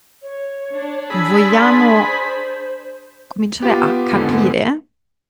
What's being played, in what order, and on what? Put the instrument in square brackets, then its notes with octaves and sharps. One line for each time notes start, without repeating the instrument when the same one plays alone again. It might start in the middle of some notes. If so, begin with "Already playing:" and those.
[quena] C#5
[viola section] D4
[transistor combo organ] G#4 B5 [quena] E6
[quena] C6
C5
[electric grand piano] B3 F4 G4
F2 G#2 D3 G#3 B3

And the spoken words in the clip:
vogliamo cominciare a capire